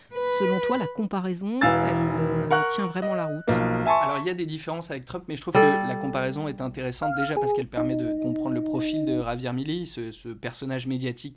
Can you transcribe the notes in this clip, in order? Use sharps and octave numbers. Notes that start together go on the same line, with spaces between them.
B4
E1 E3 F5 G#5 E6 A6
A#4 F#5 C#6 F#6
D#5
B1 F3 A#3
E5 G#5 A5 C6 C#6
G3 A4
F5
G#4
D#4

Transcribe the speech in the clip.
selon toi, la comparaison, elle tient vraiment la route? Alors il y a des différences avec Trump, mais je trouve que la comparaison est intéressante déjà parce qu'elle permet de comprendre le profil de Javier Milei, ce, personnage médiatique